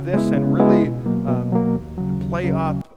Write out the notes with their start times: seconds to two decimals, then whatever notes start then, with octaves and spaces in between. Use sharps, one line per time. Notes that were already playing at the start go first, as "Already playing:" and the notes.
Already playing: C#3
0.14 G#3 B3 E4
0.37 C#3
0.60 G#3 B3 E4
0.82 B2
1.06 F#3 A#3
1.28 B2
1.52 F#3 A#3
1.75 D#2
1.98 C#3 F#3
2.20 D#2
2.44 C#3 F#3